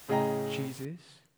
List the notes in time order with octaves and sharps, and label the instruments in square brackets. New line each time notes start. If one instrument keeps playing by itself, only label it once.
[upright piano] A2 C#3 G#4 D#5 G5 A#5